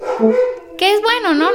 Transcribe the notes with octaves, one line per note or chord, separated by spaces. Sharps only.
A3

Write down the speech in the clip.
Que es bueno, ¿no?